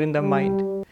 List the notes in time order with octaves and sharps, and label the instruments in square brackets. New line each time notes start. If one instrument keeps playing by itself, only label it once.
[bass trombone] G3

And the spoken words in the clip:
in the mind.